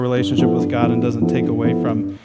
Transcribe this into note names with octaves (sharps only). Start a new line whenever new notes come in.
G2
F3 B3 E4 A4
G2
F3 B3 E4 A4
G2
F3 B3 E4 A4
G2
F3 B3 E4 A4
G2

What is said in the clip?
relationship with God and doesn't take away from